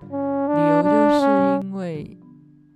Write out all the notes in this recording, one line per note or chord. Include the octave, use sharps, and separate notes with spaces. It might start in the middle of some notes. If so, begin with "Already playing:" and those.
C#4
D4
D4
C#4